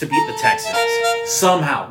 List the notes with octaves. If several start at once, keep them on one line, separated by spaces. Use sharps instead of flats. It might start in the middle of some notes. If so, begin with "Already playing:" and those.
A4 A#5
A5
E5
A#4 F5
F5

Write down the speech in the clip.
to beat the Texans. Somehow,